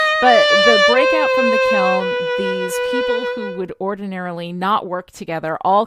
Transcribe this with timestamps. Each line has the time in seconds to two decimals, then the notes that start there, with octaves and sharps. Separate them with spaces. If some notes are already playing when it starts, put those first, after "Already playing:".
Already playing: D#5
0.26 D5
0.97 C5
2.03 B4
2.72 B4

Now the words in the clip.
But the breakout from the Kyln, these people who would ordinarily not work together, all